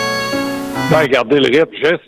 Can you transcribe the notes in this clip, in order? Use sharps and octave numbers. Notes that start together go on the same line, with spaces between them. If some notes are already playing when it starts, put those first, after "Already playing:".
Already playing: B2 F#3 A3 C#5
C#4
C3 B4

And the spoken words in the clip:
Ben, garder le rythme.